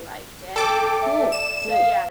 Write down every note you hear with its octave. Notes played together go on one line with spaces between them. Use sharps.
A4 G5 D6
E5
D5 E7
F5